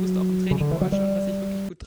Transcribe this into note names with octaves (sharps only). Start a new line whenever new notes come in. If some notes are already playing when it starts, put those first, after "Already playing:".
Already playing: F#3
C#3
D3
E3
F#3
G3